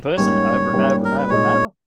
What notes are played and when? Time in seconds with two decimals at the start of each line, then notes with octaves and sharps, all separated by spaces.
0.17 G#2 G3 A#3 C#4 C#5
0.73 G#2 G3 A#3 C#4
1.05 A#4
1.18 B4
1.30 A#2 G#3 D#4 C#5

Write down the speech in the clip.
person over and over and over and over.